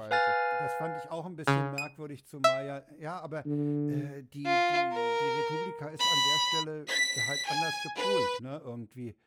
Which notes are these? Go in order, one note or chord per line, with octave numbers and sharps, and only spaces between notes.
B4 F5 G#5 F6 A6
C#3
D#7
E5
D3
F4
A#4
B5
B6
G#5
B4